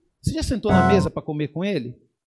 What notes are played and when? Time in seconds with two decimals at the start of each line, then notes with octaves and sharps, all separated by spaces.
0.69 F#2 C3 G#3 C5 E5 F#5 A#5 C6